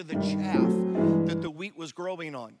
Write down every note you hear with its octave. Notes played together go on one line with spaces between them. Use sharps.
G2 D#3 G3
A2 F#3 A3 C4
G2 E3 G#3